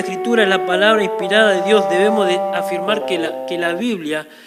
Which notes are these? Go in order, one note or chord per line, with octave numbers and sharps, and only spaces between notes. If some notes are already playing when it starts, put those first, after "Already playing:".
Already playing: F#4
D#4
A3
G3
D3
C3
A#2
C3